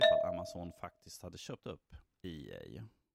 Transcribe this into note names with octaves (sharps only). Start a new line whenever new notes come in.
D#5 E5